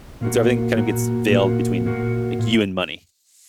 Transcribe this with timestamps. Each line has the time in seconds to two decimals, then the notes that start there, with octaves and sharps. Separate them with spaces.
0.21 A#2 A#3 F#4
0.76 A#2 A#3 F#4
1.31 A#2 A#3 F#4
1.86 A#2 A#3 F#4
2.39 A#2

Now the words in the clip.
and so everything kind of gets veiled between like you and money.